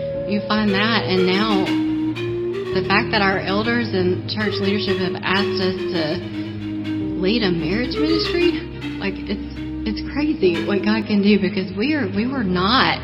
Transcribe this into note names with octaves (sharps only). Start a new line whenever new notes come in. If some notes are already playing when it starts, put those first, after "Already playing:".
Already playing: C#5
B4
A#4
E4
D#4
D#4
F4
G4
F#4
F#4
F4
E4
D#4
D4
D#4
E4
G#4
G4
F#4
F#4
F#4
F#4
F4
E4
F4
E4
D#4
E4
D#4
D#4
D#4
D#4
E4
A4
G#4
G4
D#4
D4
D#4
E4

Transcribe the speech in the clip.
You find that. And now the fact that our elders and church leadership have asked us to lead a marriage ministry, like it's it's crazy what God can do because we are we were not